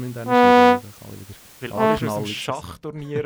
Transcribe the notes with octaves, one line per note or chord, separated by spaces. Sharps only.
B3
A3